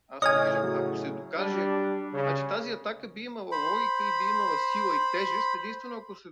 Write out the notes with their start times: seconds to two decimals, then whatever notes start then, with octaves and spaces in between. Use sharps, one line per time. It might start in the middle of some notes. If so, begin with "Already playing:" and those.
0.22 A2 C#3 C#5 D#5 G#5 F6
0.63 F#3
1.37 G3 D4
2.13 C#3
3.52 C5 B5